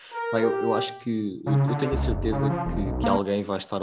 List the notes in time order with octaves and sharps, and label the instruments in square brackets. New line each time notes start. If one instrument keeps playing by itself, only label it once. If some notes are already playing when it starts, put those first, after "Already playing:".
[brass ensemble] A#4
G4
[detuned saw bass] C#3
D3
C#2
F1
C#3
F3
E1
B1
A#3